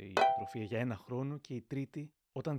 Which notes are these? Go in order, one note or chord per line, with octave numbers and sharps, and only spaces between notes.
B4 E5 G5